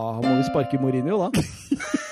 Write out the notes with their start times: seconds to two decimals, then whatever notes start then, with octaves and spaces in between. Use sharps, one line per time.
0.22 C4 D5 F5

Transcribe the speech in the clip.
må vi sparke Mourinho, da.